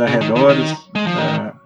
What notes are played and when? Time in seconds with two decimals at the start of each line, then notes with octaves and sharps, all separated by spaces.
0.07 C#3
0.21 D#3
0.36 D#3
0.49 D#3
0.95 G#3
1.07 F3
1.18 D#3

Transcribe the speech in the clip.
arredores da,